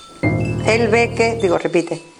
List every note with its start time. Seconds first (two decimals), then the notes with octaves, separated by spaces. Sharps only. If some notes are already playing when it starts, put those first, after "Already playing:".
0.23 D#1 G#1 C7